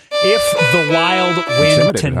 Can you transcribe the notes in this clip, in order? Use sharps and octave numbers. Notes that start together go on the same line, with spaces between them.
D5
B4
E4
D5